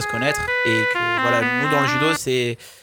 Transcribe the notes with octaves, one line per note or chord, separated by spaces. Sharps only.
G#4
B4
F4
C4
B3
C4
D4